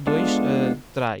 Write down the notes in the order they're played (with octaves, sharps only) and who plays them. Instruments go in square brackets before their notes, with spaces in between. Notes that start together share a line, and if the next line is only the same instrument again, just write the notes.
[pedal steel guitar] G#3 B3 D4 F4 A4